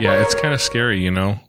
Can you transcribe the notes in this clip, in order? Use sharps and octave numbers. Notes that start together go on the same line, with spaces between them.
A#4 C#5